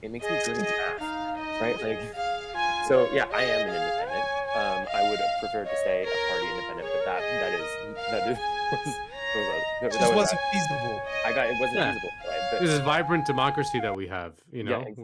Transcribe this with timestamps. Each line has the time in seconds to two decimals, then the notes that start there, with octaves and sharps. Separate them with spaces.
0.22 G#4 D#5
0.60 D#5
0.99 D#4 F5
1.38 D#5
1.77 G#4
2.15 G#4 F5
2.54 F4 G#5
2.94 C#5
3.32 G#4 D#5
3.71 F5
4.10 C#5 G#5
4.48 G#5
4.87 D#5 F5
5.64 C#5 D#5
6.04 A#4 C#5
6.42 F4
6.81 G#4 C#5
7.01 A#4
7.19 G#4 D#5
7.58 A#4
7.98 F5
8.36 G#4 G#5
9.14 C#5 A#5
9.53 D#5
9.91 C#5 G#5
10.30 G#5
10.69 C#5
11.08 D#5
11.46 G#5
12.24 C#5 F5
13.02 G#5
13.79 F5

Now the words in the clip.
It makes me good at math, right? Like, so yeah, I am an independent. Um, I would have preferred to stay a party independent, but that that is that is was that was a that, just that was wasn't feasible. I got it wasn't Yeah. feasible, right? But This is vibrant democracy that we have, you know, Yeah.